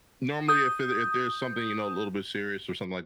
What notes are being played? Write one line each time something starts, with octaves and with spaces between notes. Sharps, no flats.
D#6 G6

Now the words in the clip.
normally if it, if there's something you know a little bit serious or something like